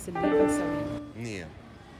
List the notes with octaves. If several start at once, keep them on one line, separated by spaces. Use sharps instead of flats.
G4
D4
A4
D4